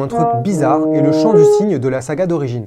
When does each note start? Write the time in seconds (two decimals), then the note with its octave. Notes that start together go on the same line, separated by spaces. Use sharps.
0.10 A#3
0.50 D#3
1.29 G#4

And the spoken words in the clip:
un truc bizarre et le chant du cygne de la saga d'origine.